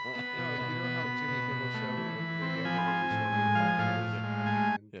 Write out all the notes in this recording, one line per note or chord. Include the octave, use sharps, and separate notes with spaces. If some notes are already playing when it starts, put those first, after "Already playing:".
Already playing: B5
B3
B2
B2
B3
B3
B2
B2
A3
E3
E3
C4
F3 G#5
C4
A2
G#3
F3 F5
G#5
A2 F5
A2
G#3
A3 G#5